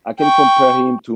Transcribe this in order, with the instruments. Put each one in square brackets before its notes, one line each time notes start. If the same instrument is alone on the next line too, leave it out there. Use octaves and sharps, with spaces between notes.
[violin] G5 C#6